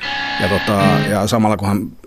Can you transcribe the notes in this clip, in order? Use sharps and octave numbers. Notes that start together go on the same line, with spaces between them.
B3 C#4
D3 G#3 C4 D#4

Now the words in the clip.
Ja, tota, ja samalla kun hän